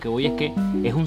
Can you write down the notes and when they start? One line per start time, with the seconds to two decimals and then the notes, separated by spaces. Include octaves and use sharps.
0.23 B3 E4 A#4 E5 G5 A#5
0.56 G3 D#5 F5 B5 E6 F#6
0.72 G3 D4 F#4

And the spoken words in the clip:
que voy es que es un